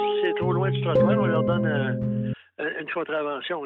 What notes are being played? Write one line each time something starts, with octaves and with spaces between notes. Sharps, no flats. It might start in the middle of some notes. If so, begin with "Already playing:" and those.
Already playing: G#4
C3 G3
B2 G#3 C5
B2 G#3
B2 G#3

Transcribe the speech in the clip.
Si c'est trop loin du trottoir, on leur donne un- un- une contravention.